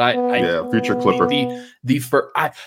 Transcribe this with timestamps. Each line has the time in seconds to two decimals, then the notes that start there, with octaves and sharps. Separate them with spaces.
0.14 B3
0.63 B3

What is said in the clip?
I, I yeah, future Clipper. the, the fir- I,